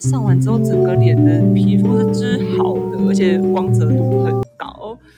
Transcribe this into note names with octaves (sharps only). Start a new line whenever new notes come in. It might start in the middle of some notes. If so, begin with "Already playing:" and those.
C3
C3
A3
F#4
A#2
D4
G3
G3
A4
A4
F#3
F#4
A#4
G3
F#4
F#4
A#2
C4
G4